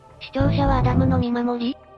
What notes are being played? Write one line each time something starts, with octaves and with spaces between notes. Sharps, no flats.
A2 E3
G#1
A1 B2
F#2 E3 F3